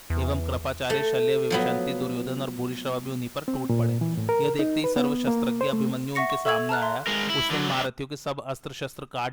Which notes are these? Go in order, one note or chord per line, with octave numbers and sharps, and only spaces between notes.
E2
A3
F3 F#3 B3
C4
A#2
E3
A2
A#4
D#4
B4
B3
A#3
C5
A3
E5 F#5 C#6 A#6 C#7
C#6
A4 E5 C#6 E6 G#6 F#7
A5 A#5 F6 F#6
E5 A#5 C6
G#3 A#4
E4
D3 F#3
D4 E5